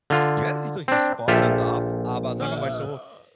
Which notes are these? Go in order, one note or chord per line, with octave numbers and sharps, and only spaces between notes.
D3 F4
C4 D4
A#1 F4 G4 A4 E5